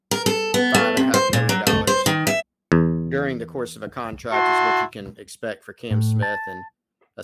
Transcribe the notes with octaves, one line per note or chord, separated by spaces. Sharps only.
A#4
A4
B3
A3
C3
C5
A#2
F#3
A3
C5
D#3
E5
E2
E4 F#4 A5 C6
A2
A5